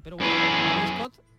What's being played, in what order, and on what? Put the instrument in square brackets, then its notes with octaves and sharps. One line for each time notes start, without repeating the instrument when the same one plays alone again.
[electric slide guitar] F#2 E3 G#4 B4